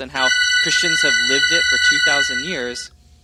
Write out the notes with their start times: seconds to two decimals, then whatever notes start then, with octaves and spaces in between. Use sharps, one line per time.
0.13 F#6 B6